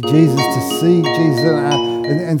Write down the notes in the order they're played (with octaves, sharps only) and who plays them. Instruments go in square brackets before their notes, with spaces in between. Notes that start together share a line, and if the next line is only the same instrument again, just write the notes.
[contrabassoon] A#2 [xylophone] G#4
[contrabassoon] A#2
[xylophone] D#5 F#5 A#5 C#6
[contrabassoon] F#2
[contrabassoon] A#2 [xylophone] G#4
[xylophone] D#5 F#5 A#5 C#6
D#5
G#5 B5
D#5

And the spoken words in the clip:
Jesus to see Jesus uh, and, and